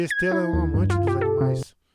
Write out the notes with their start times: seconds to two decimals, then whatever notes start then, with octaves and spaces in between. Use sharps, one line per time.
0.10 G#6
0.31 E4
0.53 D#2
0.74 G2
0.90 F4
1.07 G4
1.21 A4
1.41 C3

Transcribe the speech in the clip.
Estela é um amante dos animais,